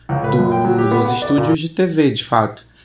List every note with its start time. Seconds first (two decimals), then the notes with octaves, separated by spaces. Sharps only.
0.09 C#2
0.24 B4
0.39 F#2
0.52 G5
0.65 F#3
0.78 G4
0.91 B3
1.05 F#5
1.22 D5
1.38 A#2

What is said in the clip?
do, dos estúdios de TV, de fato.